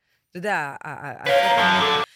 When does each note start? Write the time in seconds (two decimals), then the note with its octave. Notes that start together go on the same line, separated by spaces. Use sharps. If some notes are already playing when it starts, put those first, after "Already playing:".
1.26 B4 C#5 F5
1.44 A#5
1.58 F#2 A5
1.80 D3 A4